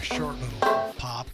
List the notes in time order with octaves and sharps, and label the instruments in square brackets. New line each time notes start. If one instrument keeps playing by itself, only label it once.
[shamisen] B3
A3 C4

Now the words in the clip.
A short little pop